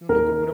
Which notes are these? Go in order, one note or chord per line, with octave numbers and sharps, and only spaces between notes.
D#2 A#4